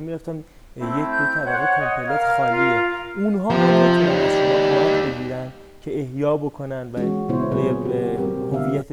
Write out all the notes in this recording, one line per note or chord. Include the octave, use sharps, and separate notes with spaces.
A3 C4 E4
G6
C5 C#5 F#5
D#5
A#4 F5 F6
F4
C3 F3
G3 D#4 G4
E3 G#3 C#4 F#4
A#2 C#3 B3 E4 C5 C#5
F#3 C4 G#4 B4 C#5
F#4 G4
G3 C4 G4 A#4
D3 B3 E5 F5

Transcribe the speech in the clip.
می‌رفتم یک دو طبقه کمپلت خالیه. اونها هم می‌تونن از شما کمک بگیرن که احیا بکنن و حالا یه هویت